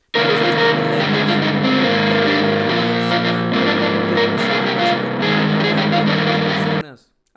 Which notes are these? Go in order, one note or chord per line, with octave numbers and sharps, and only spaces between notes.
C3 D#3 A#3 A#4
G#4
F4
A#4
G2 D3 G#3 G4
G#4
F4
D#4
C4
G#2 D#3 A#3
D4
A#2 F3 A#3 G4
F4
F4
G#2 F3 A#3 C4
D4
D4
A#4
C3 G3 A#3 G#4
G#4
G4
F4
G2 D#3 G#3 G#4
G4
G#4
G4
F4
G2 D#3 G3 A#3 D4
F4
G4